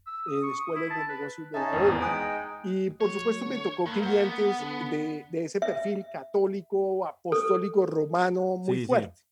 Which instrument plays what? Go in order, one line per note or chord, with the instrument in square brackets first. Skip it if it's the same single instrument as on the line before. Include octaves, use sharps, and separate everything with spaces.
[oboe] E6
D#6
C#6
D#6
E4
A5
B4
[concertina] C#4 D#4 A5 [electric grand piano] E5 G#5
[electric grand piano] G#1 F2
E2
[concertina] G#3 D#4 G5 [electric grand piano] G#5 D#6 F#6
[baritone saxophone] F#3 [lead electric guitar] C#5
[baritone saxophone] D3
[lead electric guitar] G2 [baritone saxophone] A#3
[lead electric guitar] C5 F#5
B3
[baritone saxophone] D3
[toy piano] E5
A4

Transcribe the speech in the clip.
en escuelas de negocios de la obra, y por supuesto me tocó clientes de, de ese perfil católico, apostólico, romano, muy fuerte.